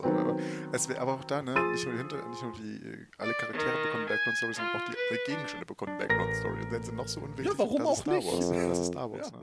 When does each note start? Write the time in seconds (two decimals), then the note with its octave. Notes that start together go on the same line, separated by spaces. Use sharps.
0.03 D#3 F#3 B3 C4
1.55 F3 G#4 C6 E6 A6 D#7
3.23 D5
3.53 D#3
4.09 G#5
4.56 F4
4.95 B4
5.28 D4
5.87 D4
6.09 A1 A#4 A#6
8.30 F2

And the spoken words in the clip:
Aber, aber, aber auch da, ne, nicht nur die Hinter, nicht nur die, alle Charaktere bekommen eine Background Story, sondern auch die, alle Gegenstände bekommen eine Background Story. Und dann sind noch so unwichtig. Ja, warum auch Star nicht? Wars. Das ist Star Wars. ja, ne?